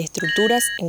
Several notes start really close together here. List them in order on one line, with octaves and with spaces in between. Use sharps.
G#6 A#6 F#7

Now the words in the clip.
estructuras en